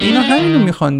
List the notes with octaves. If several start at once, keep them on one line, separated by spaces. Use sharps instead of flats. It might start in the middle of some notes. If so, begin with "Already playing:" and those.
G3
D4
C#4
F4
D#3